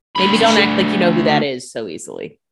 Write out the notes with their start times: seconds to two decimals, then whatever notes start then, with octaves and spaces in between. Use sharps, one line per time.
0.16 D2 B5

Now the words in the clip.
Maybe So don't she- act like you know who that is so easily.